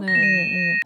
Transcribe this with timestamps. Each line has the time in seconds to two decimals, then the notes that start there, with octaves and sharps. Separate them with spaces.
0.08 A#6
0.15 E7
0.23 D#7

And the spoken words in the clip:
네. 네, 네.